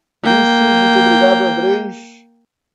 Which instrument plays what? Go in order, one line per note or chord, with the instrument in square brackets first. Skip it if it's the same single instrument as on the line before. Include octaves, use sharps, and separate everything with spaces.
[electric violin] A#3 G5